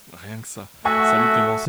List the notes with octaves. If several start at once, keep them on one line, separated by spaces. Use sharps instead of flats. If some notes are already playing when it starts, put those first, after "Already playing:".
A3 F#4 E5 F#5 G#5 C#6